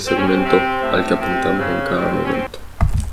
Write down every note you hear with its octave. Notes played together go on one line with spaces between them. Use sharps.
C4
C#4
C3 C4
C3 C4
A2 A3
C3 C4
C#3 C#4
C3 C4
C#4
C4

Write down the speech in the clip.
segmento al que apuntamos en cada momento.